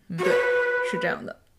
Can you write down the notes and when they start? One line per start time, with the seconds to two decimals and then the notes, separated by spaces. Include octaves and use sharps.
0.19 F#4
0.24 C#5
0.29 B4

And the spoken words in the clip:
嗯对，是这样的。